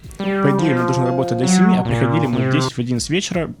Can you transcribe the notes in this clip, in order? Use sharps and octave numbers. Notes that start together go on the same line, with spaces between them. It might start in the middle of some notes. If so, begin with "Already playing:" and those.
G3
F3
F#3
A#2
C3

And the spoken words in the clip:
по идее, мы должны работать до 7, а приходили мы в 10, в 11 вечера,